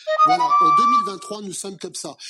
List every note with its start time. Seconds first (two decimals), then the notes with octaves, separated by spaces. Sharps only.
0.07 D#5
0.18 D#6
0.28 F#5
0.39 B5
0.50 D6